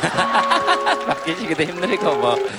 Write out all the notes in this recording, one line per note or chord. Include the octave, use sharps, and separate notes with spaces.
A#3 C#5 C#6
F4 G#4
C4
D#4 G4
A#3 C5 C6
G#4 G#5
D#4 G4 G#4 G5